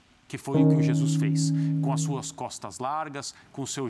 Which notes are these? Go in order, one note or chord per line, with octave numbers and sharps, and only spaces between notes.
D#3 C#4